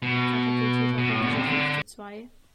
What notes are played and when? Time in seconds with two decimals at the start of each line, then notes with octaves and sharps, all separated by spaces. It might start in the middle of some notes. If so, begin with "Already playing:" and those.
0.02 B2
0.98 B2
1.10 A2
1.22 B2
1.28 D3
1.34 C3
1.46 D3